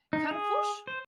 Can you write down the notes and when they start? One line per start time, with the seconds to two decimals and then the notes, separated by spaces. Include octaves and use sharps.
0.13 D#4
0.31 G#4
0.87 C5